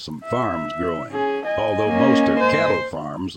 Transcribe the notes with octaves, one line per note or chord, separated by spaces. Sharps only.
E5
C#4 G#4
D#5 G#5
A#3 C#4
C5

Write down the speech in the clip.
some farms growing. Although most are cattle farms,